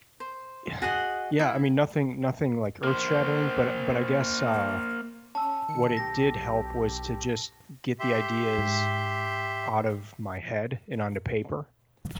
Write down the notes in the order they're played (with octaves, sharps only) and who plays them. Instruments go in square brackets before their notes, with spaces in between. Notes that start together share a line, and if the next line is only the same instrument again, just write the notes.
[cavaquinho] C5
F#4 G#4 D#5 F#5
E4
[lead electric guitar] A#3 C5
[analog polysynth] C#4 [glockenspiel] A5 E6
[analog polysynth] D#3 C#7
[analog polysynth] B1 G4 [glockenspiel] A#6
[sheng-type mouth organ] G4 E5 C6
[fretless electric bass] G#2